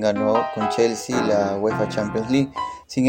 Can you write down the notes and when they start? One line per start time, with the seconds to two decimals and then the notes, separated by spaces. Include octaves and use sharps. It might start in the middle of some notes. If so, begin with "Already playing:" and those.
0.16 C4
0.35 D#5 E5 G5 A#5 C6 D#6
0.61 G#4 E5 F#5 G5 B5 E6
1.11 F#2 F3 G#3 D4 E4
1.70 C2 F3
2.56 B5 C6